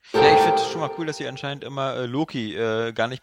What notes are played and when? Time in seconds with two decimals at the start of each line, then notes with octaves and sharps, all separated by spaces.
0.14 G4 A4 A#4 C5 G5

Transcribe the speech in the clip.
Ja, ich finde schon mal cool, dass sie anscheinend immer äh, Loki äh, gar nicht